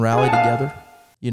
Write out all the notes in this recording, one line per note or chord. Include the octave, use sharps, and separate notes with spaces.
G#4
G#5
F#5
A5
F5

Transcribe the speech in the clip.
rally together, you